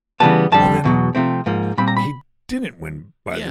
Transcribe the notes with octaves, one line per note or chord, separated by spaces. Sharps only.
C#3 E3 G3 B3 A5
F2 D3 G3 A5
E2 B2 F#3
C3 F3 A3 C4
G#2 F3 A#3
A#2 G3 C4 B5
A#5
B5